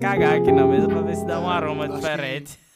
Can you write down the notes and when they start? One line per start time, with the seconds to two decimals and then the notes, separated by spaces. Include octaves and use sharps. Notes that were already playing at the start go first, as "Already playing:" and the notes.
Already playing: C3 A#3
0.17 F3 G#4
0.47 F#2 G4
0.77 G#3